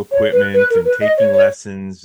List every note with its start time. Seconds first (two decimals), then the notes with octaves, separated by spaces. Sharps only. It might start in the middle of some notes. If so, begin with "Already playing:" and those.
0.11 C#5
0.32 B4
0.53 B4
0.70 A#4
0.84 B4
1.01 D#5
1.17 C#5
1.33 C#5